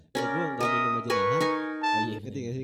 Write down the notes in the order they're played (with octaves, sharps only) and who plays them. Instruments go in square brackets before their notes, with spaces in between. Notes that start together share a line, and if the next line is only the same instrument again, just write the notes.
[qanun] C#4 A#4 D5
[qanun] A#4 D#5 E5 [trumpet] D#6
[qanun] A#4 B4 G#5 [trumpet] C#6
[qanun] D#4 A#4 G#5
[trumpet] A5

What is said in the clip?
Ya gue nggak minum aja nahan. Oh iya Ngerti gak sih?